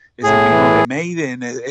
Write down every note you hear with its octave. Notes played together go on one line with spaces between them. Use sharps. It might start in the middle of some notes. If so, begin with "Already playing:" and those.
A2 G#4
E3